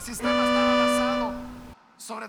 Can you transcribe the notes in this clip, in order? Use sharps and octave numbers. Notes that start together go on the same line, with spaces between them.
B3 D5